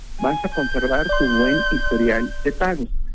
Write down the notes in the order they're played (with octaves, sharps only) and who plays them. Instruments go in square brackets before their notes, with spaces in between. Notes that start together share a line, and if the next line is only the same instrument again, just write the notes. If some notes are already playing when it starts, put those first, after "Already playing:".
[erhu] G#5
G6
[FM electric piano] D5 C6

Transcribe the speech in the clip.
vas a conservar tu buen historial de pagos.